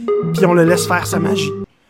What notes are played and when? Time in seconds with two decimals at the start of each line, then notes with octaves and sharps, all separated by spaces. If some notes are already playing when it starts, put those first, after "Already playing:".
Already playing: A#3
0.08 G#4
0.23 E3
0.38 A#4
0.67 G#2 G#4
1.12 G3 G4